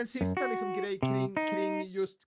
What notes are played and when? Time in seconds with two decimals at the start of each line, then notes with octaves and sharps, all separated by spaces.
0.21 F#2
0.37 F#4
1.03 C3
1.37 D#4